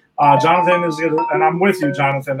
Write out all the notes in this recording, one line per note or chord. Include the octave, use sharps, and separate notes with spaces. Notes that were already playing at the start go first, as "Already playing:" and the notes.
A5
D#5
A5
D6
A#5
F#4
C#5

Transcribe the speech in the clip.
Uh, Jonathan is gonna, and I'm with you, Jonathan.